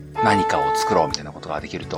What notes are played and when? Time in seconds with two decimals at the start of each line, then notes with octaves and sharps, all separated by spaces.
0.16 A4
0.55 A4